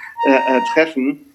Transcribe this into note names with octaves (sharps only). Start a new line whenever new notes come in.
A#5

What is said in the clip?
äh, äh treffen.